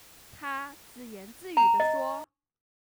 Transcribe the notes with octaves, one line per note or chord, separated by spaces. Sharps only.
A#5
D#5